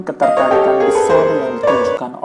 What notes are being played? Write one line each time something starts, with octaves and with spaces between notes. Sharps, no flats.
D#5 F5
C#5 D#5
G4 A4
G#4 A#4
A4 B4
A#4 C5
D5
B4 C#5